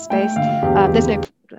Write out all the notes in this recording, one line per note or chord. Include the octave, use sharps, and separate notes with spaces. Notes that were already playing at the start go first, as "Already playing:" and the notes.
Already playing: E4
A3 G5
D3 F5
E2 G4
E2